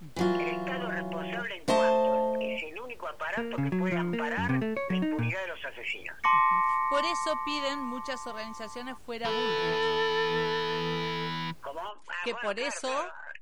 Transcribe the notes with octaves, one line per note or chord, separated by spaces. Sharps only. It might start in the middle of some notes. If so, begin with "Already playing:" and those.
E3 F#3 F4
A3 C5 D#5 A5
A#3
C#3
F#3
F3
A#3
F#2
C3
A3
C#5
F#3
D#4
A#2
A5 C6 D6 A#6 C#7
E3 B3 A4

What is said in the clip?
El Estado es responsable en cuanto es el único aparato que puede amparar la impunidad de los asesinos. Por eso piden muchas organizaciones fuera Bullrich. ¿Cómo? Ah, que por eso